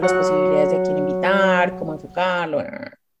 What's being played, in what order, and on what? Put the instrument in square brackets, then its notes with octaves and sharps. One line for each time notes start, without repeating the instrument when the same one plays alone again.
[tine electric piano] F#3 F#4 F#5